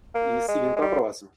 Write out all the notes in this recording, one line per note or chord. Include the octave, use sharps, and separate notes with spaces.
A#3
G#3
G#3
G3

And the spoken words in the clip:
e seguindo para a próxima.